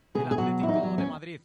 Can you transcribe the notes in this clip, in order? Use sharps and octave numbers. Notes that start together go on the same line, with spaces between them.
B2 G#4
G#4
F#3 F#4
E2 E4
D#4
F#3
C#4